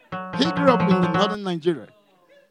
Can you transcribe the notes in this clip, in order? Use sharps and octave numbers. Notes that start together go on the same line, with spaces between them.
F#3
F3
F#3
F3
F#3
F3
F#3
F3
F#3